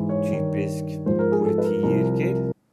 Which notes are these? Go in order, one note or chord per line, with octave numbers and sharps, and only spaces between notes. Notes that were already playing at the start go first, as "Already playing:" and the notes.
Already playing: G#2 E3
C#5
G2 D#3
G#2 F3 C5
A#4
G#4
A4
B4
A#4
C2 C3 F3 A#4
A#4